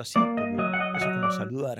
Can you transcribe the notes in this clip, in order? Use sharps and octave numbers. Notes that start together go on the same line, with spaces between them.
A#3 D5
D#5
F#3 D#5
F#5
D#5
F#5
F#3 D#5
D5